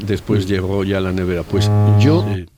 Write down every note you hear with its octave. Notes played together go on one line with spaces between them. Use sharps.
G#2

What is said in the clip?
después llegó ya la nevera, pues yo Mm. Sí.